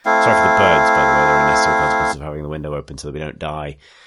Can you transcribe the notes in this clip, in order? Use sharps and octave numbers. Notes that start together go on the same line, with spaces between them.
A3 C4 E4 F5